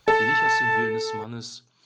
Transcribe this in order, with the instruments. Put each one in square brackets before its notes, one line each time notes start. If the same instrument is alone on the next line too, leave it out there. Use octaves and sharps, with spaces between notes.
[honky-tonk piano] A4 [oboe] A5